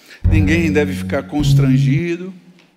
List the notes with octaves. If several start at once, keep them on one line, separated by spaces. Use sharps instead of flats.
F#2
C#3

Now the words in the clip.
ninguém deve ficar constrangido